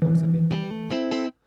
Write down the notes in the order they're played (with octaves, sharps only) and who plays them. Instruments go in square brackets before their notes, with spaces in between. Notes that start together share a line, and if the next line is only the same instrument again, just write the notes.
[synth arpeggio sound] E3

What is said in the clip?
donc ça fait.